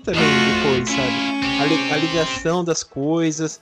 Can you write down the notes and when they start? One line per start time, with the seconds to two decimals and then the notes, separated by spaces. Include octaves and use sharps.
0.14 F2 F3 A3 F4 F#4
0.88 C#4 E4 F4
1.43 C4 G4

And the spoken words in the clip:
também depois, sabe? a, li- a ligação das coisas.